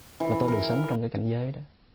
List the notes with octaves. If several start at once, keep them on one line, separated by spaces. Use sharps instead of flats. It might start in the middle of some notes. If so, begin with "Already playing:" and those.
E3
A#4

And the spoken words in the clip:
Và tôi được sống trong cái cảnh giới đó.